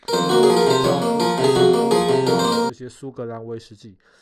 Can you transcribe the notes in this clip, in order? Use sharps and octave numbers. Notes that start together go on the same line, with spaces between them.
A#4
F2 C5
A#3 F#4
G#4
F3
A#4
C3 C5
F2 C#5
A#3
F3 A#4
C3
G#4
F2 F#4
A#3
F3 G#4
C3
F2 A#4
C5
A#3
A#4